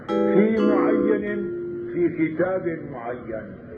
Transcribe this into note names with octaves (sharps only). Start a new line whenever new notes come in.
G#3 E4 G4 G#4 B4 D5
C4 D4 E4 F4 G#4 B4
F4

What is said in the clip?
في معين في كتاب معين.